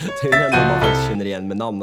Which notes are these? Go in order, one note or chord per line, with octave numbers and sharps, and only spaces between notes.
C#5
E5 A6 B6
C#2 F3 F#4 G6 D#7
C2 A4 G7